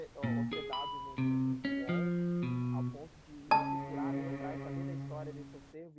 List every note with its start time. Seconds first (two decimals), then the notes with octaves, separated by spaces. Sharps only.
0.24 A#2
0.53 G#4
0.73 B5
1.18 C3
1.65 C#4
1.89 F3
2.43 B2
3.51 C#3 A5